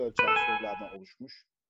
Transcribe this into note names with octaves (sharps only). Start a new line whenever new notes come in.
B4
A4
G#5